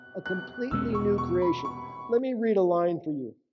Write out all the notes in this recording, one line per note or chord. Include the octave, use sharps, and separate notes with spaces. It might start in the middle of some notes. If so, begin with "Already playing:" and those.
Already playing: F#6
F#6
E2 B2 G#3 C#4 E6
C#6
C#6
B5
C#6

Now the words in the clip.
a completely new creation. Let me read a line for you